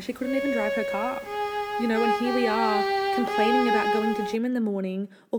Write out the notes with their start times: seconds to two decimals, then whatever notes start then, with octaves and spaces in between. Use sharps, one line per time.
0.24 C#5
1.25 G#4
1.93 G#4
2.27 G4
3.28 G#4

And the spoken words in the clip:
She couldn't even drive her car. You know, and here we are complaining about going to gym in the morning or